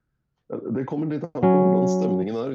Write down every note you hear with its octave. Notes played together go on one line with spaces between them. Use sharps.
F#3 C#4